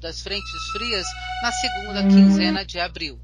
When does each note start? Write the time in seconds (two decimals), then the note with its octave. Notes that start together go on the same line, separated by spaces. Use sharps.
0.23 E6
0.99 F#5
1.85 G3
2.23 D#4